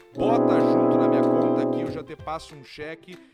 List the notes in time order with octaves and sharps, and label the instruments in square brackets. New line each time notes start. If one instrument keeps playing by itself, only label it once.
[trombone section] B2 C4 D4 E4 G#4